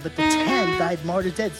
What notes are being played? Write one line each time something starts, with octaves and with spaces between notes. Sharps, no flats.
D#4
F#4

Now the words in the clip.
But the 10 died martyr deaths.